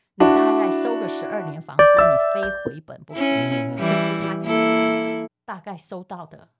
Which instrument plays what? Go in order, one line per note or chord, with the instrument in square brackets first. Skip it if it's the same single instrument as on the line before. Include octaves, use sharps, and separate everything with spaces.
[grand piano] D4 E4 F#4
[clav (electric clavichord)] D5 [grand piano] G6
[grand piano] E5 E6 A6
G6
[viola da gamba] C#4 E4
E3 G3 E4
A#3 E4 A4